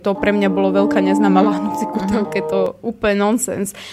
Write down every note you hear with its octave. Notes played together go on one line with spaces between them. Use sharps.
D3 G#3 D4
F#2
D3 G#3 D4
F3
G#3 D#4
F3
G#3 D#4
D#3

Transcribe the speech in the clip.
To pre mňa bolo veľká neznáma, mm. lahnúci kutelke, mm-hmm. to úplne nonsens.